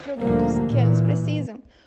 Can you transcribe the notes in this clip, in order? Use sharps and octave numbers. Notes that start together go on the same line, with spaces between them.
D2 A#2 D3 F3 G3 A#3
A#2 E3